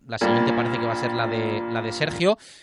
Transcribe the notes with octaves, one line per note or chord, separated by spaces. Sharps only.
A#1 A#2 G3 A#3